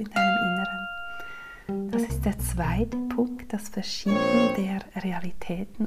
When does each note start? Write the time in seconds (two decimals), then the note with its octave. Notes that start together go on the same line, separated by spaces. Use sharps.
0.16 F5 F6 F7
1.69 G3
1.93 A#3
2.10 C2
2.39 B1
2.64 B1
2.93 B3
4.08 A#1 C4 C#5